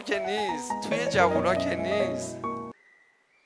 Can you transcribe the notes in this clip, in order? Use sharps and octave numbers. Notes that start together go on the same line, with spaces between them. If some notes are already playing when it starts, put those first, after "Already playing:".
E5
F#5
G#5
B3 A#5
G#3 A#5
E3 C#5
C#5
F#2
A#4
D#5
B2 C#5
E5
C#4 D#5
G#3 E5
D#5
B2 C#5
E4
A#3 C#6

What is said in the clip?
که نیست توی جوونا که نیست.